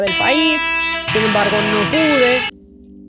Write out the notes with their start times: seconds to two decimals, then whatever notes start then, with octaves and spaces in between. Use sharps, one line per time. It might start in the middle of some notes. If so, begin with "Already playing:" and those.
0.07 E4
1.08 C3 E3
1.94 G#4 A4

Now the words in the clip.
del país, sin embargo no pude.